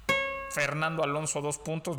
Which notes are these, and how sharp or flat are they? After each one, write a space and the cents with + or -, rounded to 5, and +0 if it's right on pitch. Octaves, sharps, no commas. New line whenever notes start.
C#5 -25